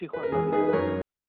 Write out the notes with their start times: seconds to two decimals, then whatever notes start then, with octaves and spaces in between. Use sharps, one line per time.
0.13 B4
0.23 A#4
0.32 E3 G#4
0.52 D#4 G#4 B4
0.68 B4
0.73 F#2 A#4 C#5